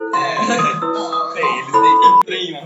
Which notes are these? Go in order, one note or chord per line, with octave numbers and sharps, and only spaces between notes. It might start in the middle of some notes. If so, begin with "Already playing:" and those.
Already playing: E4 A4 C5
C6
C6
D#6
E4 B4 E6
D#6
C6
E4 A4 C5 B5
B5